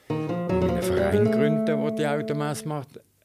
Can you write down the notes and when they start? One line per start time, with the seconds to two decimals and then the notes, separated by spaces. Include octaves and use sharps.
0.10 D#3
0.29 F3
0.49 F#3
0.61 F#3
0.68 F3
0.82 F#3
0.97 G3
1.12 G#3
1.25 A3